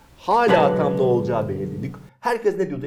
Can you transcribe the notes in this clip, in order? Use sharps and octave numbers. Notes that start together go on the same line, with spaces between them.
B1 D3 F#3 G#3 B4 A5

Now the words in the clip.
Hala tam ne olacağı belli değil. Herkes ne diyordu?